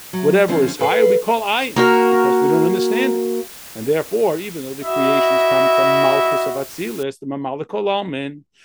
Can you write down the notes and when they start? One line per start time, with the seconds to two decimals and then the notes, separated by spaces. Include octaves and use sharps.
0.13 F#3
0.48 D3 F3 C4 C#4
0.79 A4 B4 F5
1.76 A#3 F#4 A#4
4.83 E4 F#4 D#5 E5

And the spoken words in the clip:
whatever is higher, we call Ayin because we don't understand it. And therefore, even though the creations come from Malchus of Atzilus, the Mamalikol